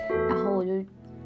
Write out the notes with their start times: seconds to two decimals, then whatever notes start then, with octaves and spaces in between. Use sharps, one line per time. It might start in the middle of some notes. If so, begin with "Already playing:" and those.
Already playing: E5
0.10 F#4 A4
0.29 B3